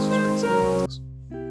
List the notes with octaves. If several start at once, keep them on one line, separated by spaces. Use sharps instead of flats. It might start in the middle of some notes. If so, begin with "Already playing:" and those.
Already playing: D#3 G#3 C4
C5
F#3 C#4 A#4